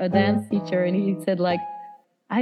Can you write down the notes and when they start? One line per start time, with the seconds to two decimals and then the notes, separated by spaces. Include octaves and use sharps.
0.11 D2 G#2 G3 G#3 G5
0.51 E3 D#4
1.50 G#5